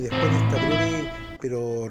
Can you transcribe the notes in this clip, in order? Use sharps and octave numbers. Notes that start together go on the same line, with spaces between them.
A2 E3 C4
E4
E4